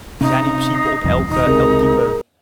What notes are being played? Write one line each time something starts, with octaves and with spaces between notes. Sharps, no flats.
C3 C#4 D#4
D#6 A#6 C7
F#1 C2 F2
D#1 D#4
C#2 C3 G#4 A#4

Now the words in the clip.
die zijn in principe op elke, elk type